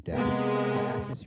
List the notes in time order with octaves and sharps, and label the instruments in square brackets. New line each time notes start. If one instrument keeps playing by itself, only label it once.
[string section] C3 G#3 [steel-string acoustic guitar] A#3 B3 A#4